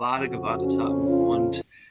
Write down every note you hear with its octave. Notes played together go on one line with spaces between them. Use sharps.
F2 C#3 F#4
C#4
F4